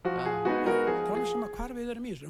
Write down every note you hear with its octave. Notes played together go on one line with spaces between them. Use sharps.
F3 F#4
G#4
G#3 B3 D#4 F#4
F#4 A#4
F3 G#4
G#4